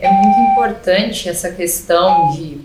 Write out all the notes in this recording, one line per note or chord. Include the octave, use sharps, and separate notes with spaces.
G5
G#5